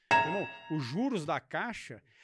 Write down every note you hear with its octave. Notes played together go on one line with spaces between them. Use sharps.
A#5 G#6 E7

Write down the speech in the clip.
Irmão, os juros da Caixa